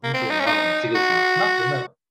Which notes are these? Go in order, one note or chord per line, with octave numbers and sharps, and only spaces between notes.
A#3
C4
D#4
C#4
D#4
F#4